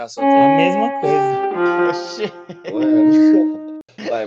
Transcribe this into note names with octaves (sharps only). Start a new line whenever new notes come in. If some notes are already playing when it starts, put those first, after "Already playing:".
C#4
G4
F3
D#4